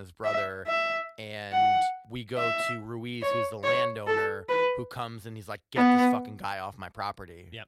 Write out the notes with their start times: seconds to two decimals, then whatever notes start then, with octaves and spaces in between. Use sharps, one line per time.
0.25 E5
0.67 E5
1.52 F#5
2.37 E5
3.22 C#5
3.64 C#5
4.07 A4
4.49 B4
5.76 B3